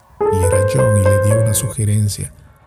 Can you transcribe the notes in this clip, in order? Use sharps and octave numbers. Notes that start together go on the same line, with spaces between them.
G#4
A4
B4
C5
C5
C5
C#5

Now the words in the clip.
y era John y le dio una sugerencia.